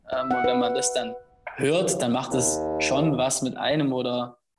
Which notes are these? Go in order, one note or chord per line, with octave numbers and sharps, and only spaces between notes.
E5
F#5
B4
D#2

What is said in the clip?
Ähm, und wenn man das dann hört, dann macht es schon was mit einem oder